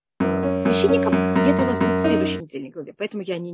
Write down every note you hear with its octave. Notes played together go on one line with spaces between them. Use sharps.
F#2
C#4
F#2
C#4
F#2
F#2
F#2
F#2
D#4